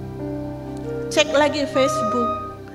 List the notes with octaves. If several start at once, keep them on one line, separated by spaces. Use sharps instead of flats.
A#4
D#5
D#6